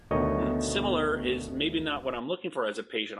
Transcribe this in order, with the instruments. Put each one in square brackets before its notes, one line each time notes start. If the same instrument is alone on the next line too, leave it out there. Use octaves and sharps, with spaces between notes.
[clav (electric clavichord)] D2 C#5 D#5 [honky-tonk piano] B2 D#3